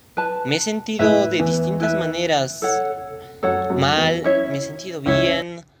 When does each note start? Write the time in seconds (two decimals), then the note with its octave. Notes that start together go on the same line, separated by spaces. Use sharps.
0.17 B4 A5
0.99 A2 A3 E4 B4 E5
1.39 E2 E3
1.80 E4 B4 E5
2.62 A4 C#5 F#5
3.43 F#2 F#3 A4 C#5 F#5
3.70 F#2 F#3
3.97 E2 E3
4.24 C#4 E4 C#5 E5
5.05 C#2 C#3 C#4 E4 C#5 E5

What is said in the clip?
Me he sentido de distintas maneras mal, me he sentido bien,